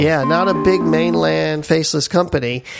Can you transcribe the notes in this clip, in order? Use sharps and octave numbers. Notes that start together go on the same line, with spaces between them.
A#3 C6
D4 G4
A#3